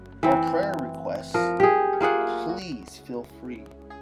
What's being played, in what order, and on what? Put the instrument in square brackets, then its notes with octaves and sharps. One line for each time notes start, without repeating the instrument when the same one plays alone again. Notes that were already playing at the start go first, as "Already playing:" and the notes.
[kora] E3 C4
F3 A#4
G4 G#4
A#3 F4 G#4 F#5